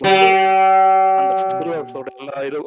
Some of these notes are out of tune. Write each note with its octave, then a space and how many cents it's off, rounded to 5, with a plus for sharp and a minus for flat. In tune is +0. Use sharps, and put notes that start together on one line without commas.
G3 -45